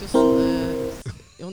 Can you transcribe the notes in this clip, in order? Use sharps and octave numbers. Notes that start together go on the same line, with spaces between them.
C4 E4 A#4 C5